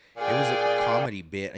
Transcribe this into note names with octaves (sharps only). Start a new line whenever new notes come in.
A#2 G#4 D5 G5